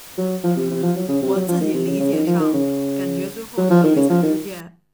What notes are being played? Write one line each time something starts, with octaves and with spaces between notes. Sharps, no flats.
F#3
F3
C3
C3
F3
F#3
C#3
C3
F#3
F3
D#3
C3
C#3
C#3
D#3
F3
D#3
C#3
F#3
F3
D#3
C#3
F3
D#3